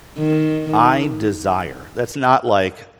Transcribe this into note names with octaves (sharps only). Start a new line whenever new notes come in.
D#3